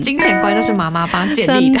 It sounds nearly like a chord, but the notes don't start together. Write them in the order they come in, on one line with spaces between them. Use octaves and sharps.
E4 D#5 F#5